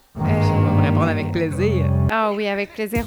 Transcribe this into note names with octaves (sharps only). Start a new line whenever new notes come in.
G#1 G2 D#3 A#3
F2 C3 G3 C#4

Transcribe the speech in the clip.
On va vous Euh, répondre avec plaisir. Ah oui, avec plaisir.